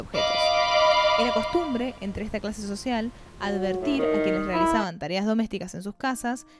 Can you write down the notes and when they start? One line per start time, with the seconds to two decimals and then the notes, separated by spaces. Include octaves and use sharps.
0.14 D#5 F5 B5 D6
3.39 F#3
3.81 A2
3.97 D#3
4.54 E4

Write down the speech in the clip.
objetos. Era costumbre entre esta clase social advertir a quienes realizaban tareas domésticas en sus casas